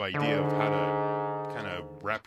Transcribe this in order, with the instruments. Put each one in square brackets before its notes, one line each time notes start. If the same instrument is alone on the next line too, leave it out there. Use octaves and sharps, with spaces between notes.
[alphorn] G#2 [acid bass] D3